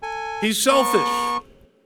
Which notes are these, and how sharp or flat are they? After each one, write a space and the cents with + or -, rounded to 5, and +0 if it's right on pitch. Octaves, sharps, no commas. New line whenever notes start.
A4 +20 G#5 +0
B3 -45 A5 +25 C#6 -20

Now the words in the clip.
He's selfish.